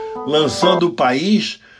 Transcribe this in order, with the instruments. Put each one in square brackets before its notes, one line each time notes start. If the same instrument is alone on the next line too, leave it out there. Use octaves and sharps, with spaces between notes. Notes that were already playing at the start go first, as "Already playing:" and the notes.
Already playing: [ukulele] A4 A5
[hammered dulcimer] B3
G3
[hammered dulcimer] A3 [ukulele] F4 C5 F5 B5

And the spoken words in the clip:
lançando o país